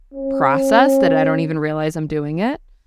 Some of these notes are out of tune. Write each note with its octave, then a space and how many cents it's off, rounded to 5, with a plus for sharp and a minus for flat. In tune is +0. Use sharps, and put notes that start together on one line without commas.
C#4 -45